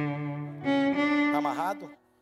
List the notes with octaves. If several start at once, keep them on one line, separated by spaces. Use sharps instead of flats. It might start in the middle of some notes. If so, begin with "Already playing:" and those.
Already playing: D3
C#4
D4